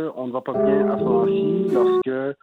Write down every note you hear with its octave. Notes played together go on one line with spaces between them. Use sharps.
G#3 G4 E5
E3 G3 A3
F#4